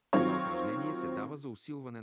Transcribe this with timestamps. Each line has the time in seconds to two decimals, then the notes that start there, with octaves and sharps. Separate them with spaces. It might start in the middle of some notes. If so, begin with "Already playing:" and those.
0.13 D#3 F#3 C4 F4 C#5 C#6